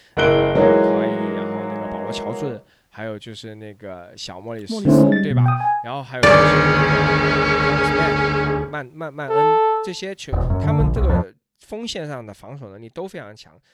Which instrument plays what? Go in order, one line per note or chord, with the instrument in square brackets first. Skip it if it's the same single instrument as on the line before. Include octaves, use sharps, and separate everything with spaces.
[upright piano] F#1 A#3 E4 F#6 D7 G7
E3 F#3 G#3 A#3 D#4
[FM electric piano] D3 A3 C4 C#4 E4 C5
G#3 C#4 D#4
G3 A6
B2
G5 D#6
G#5
[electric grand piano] G1 D#3 [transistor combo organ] D2 G#4 [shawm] C#4 [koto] D5
[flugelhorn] A4
[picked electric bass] E1
F#2
D3
A#1
C2
F2